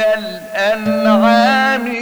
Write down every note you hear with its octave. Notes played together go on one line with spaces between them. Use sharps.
A3 D5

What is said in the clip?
الأنعام